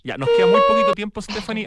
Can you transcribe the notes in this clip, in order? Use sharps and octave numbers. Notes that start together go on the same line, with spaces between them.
A#4
C#5